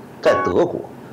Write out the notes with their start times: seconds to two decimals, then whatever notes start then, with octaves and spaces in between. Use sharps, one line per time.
0.25 C#4 F#4 C#5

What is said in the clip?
在德国，